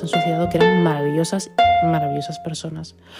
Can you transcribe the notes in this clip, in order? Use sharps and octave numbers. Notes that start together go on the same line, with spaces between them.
F5
A4
F5